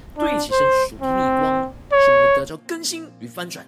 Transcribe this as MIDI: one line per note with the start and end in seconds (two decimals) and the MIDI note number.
0.18 0.43 62
0.51 0.84 72
1.02 1.68 60
1.92 2.41 73